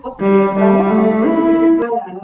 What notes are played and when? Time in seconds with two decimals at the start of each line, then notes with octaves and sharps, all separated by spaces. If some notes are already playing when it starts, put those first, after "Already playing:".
0.20 G3
0.55 G3
0.90 A3
1.26 E4